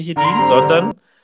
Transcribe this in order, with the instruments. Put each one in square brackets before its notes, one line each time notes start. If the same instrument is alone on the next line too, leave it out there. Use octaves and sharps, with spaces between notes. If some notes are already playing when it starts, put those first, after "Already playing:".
[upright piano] D3 [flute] A#5
[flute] C6
A#5
[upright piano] G3 C4
D3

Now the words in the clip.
hier dient, sondern